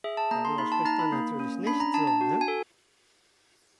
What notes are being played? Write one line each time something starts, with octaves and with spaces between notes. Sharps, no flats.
G#4 E5
A5
A#3 A#5
C6
D#4 B5
A5
D#4 A#5
B5
A#3
C#4
D4 B5
A#5
D4 A5
A5
F#4
G#5
A4